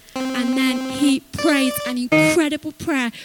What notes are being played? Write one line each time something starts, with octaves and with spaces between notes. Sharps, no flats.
C4
D5
D#3 D#4